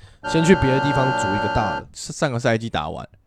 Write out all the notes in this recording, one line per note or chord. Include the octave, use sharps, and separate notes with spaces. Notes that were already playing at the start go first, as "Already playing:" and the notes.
A#2 F#3 D4 F6 G6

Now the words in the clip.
先去别的地方组一个大的。上个赛季打完，